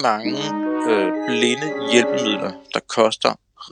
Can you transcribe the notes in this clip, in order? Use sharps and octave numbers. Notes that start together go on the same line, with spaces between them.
G#3 D4 D#4
F#4 B4
G#4 B6
G3 C#4 D4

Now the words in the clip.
mange øh, blinde hjælpemidler, der koster